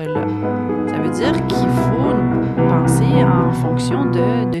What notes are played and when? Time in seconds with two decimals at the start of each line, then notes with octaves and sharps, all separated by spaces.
0.06 B4
0.15 G#2 A4
0.43 G#3 B3
0.69 G#2 G#4
0.87 G#4
0.96 G#3 B3
1.05 F4
1.23 C2 E4
1.50 B2 G#3 B3
1.77 C2 E4
2.03 B2 G#3 B3
2.31 C2
2.57 C3 E3 B3
2.84 C2
3.11 C3 E3 B3
3.38 B2
3.65 B3
3.91 B2 F4
4.18 B3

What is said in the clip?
là? Ça veut dire qu'il faut penser en fonction de